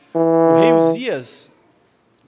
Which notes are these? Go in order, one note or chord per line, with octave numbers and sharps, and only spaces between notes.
E3